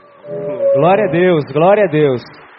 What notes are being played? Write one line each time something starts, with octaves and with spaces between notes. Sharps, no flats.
C#3 E3 G#3 D5
C#5
E2 C#3 F#3 A3 C4 C#5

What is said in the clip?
Glória a Deus, glória a Deus.